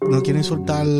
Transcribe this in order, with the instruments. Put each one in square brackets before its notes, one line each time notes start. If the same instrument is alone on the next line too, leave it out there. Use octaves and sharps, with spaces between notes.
[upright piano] F#3 [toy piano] G4
[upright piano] F#3
F#2